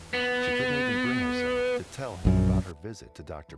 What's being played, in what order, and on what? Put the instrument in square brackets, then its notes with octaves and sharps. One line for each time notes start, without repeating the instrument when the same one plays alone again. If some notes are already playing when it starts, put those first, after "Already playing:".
[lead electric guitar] B3
[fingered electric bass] A#1 F#2